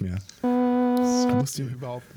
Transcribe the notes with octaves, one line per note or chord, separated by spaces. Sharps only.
B3